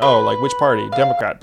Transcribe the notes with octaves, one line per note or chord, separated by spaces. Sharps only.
B4
F5